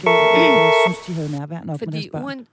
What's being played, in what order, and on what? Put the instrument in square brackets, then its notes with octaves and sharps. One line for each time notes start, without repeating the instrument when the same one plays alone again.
[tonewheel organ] A4 A#4 E5 C#6